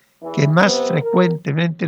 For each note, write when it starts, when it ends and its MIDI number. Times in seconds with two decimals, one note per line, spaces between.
0.23 0.49 40
0.23 0.49 52
0.65 0.97 48
0.65 0.97 59
0.65 0.97 60
1.01 1.31 70